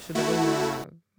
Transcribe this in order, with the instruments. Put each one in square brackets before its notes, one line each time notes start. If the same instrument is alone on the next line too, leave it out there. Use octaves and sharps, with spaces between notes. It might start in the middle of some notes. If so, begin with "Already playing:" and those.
[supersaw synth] A3 E4 F#4